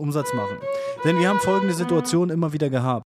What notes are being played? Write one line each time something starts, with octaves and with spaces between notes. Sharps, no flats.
B4
C#5
B4
B3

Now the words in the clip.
Umsatz machen. Denn wir haben folgende Situation immer wieder gehabt.